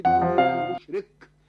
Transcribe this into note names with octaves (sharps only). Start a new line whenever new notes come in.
F2 F#5
F3
C3 F5